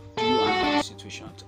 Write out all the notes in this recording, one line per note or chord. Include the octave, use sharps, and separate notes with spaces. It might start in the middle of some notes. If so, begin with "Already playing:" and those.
A4
F#4
D4